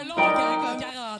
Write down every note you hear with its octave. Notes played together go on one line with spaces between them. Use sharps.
D#4 A#4 D5 G5 A#5